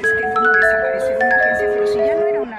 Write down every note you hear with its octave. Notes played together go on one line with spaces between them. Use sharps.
A4 G#6
F#5
E6
A4 F#6
G#6
E5 A6
C5
C5
F#5 A6
G#6
D#5 A6
G#4
G#4
E5
G#4